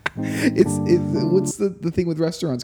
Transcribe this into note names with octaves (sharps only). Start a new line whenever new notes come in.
A2 E3 G#3 C4 D#4
G2 D3 G3 A#3 D4
C#3 F#3 A3 D4 F4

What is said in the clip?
it's it, what's the, the thing with restaurants?